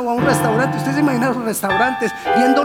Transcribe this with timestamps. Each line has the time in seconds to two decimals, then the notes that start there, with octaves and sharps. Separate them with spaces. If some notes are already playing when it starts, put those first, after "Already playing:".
0.18 G2 D3 D#3 F3
1.69 G5 A5 D6 G#6 A6
2.25 G4 G#4 B4 F5 G5